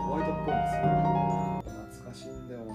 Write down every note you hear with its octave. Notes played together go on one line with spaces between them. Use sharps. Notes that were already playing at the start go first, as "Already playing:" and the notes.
Already playing: G#1 F#2 D#3 G#5 A#5
D#5
F#5
F5
D#5
G#1 F#2 D#3 F#3 F5
A#5
G#5